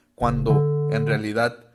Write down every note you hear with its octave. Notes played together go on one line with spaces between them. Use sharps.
F#1
D3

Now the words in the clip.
cuando, en realidad,